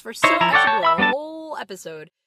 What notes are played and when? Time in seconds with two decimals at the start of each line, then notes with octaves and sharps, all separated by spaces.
0.24 D#4 E4 C5 C#5
0.41 F3 E4 A#5
0.53 A4 C#5 D5 F#5 G5
0.67 C#5 A5 G6
0.83 E5 B5 E6
0.98 G3 B3 D4 A4 A5